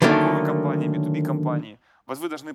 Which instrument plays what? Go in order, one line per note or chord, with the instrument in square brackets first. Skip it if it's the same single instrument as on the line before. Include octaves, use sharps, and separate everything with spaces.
[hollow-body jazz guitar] D3 D#3 F#3 A3 A#3 C#4